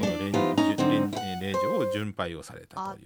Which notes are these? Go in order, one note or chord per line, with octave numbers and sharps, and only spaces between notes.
D4 D5
E3 B3 D#4 F4 G4 C5
C#4 D#4 A#5
D3 F#3 C4 D#4
E4 F#5
C5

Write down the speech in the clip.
この霊じ霊場を巡拝をされたあという。